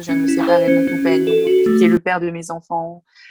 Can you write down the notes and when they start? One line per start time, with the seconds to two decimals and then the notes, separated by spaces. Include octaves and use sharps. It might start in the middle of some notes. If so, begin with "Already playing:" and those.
0.09 C#4
0.28 E4
0.47 C5
0.68 C#4
0.87 C#4
1.07 F#4
1.27 A4
1.47 F#4
1.66 A3